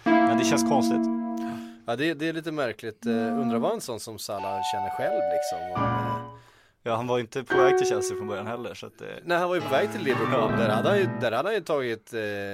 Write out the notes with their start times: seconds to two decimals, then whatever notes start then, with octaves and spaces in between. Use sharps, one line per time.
0.06 A#3 E4
3.03 A#3
4.38 F#5 A5
4.99 D5
5.47 D#5
5.75 C#2 A#2 B5 D6
7.50 F#4 G6
9.60 A2 A3 G#4
10.10 B2 D3 G4 A4 C#5
10.25 E5 D6
10.49 A#2 G#3 E5 G5
10.84 B2 E3 G3